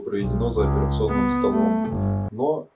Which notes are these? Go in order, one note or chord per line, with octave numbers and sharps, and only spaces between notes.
B1
C#2
B3
A3
G1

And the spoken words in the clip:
проведено за операционным столом, но